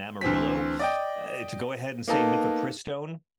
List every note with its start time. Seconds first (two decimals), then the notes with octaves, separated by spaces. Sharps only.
0.21 D2 E3 C4 B6
0.79 D5 D#5 G5
2.08 A#3 B3 D#4 A4